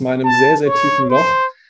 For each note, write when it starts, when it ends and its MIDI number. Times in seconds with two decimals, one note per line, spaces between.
0.24 0.56 81
0.67 1.07 73
1.10 1.45 72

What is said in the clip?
meinem sehr, sehr tiefen Loch